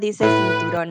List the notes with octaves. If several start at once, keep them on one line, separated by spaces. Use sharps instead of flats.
A2 B4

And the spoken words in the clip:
dice cinturón.